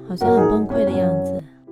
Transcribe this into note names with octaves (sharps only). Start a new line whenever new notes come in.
F#2 F#3 F#4 A#4
D#4 G#4
C#4
F#2 F#3 C#4